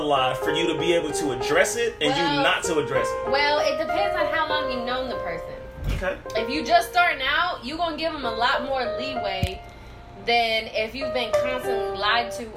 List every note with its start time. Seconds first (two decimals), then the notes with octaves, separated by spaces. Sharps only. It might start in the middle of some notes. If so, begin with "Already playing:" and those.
Already playing: D#5
0.17 C5
0.42 G#4
0.47 A#4
0.79 G#4
1.10 G4
1.41 G#4
2.64 A#4
2.95 C5
3.27 G#4
3.58 D#5
3.89 F5
3.96 D#5
4.04 F5
4.19 D5
4.50 C5
5.12 C5
6.26 C5
6.37 A#4
8.23 C5
8.54 D5
8.85 D#5
9.16 F5
11.01 D#5
11.33 D5
11.63 G4